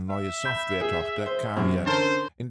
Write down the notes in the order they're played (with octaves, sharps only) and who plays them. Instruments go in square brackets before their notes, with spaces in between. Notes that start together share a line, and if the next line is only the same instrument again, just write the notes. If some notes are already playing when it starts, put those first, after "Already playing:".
[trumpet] E5
[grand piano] B5 G6
G#4
[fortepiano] C5
F#2 C3
[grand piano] D3 C#4 [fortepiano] A#4 A5 [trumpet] C5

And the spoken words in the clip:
neue Softwaretochter Cariat, in